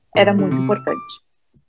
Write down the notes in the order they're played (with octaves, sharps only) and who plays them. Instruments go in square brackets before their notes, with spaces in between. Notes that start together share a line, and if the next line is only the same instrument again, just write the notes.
[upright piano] A2
D3
C3
E6
D6